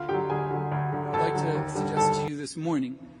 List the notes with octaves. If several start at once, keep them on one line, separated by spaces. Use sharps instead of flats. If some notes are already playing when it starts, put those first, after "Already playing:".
Already playing: D2 F4 F5
D3 F#3 G4 G5
D2 G#4 G#5
D3 F#3
D2
D3 F#3
D2 A4 A5
D3 F#3
D#2
D3 G3
D#2 A4 A5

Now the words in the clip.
But I would like to suggest to you this morning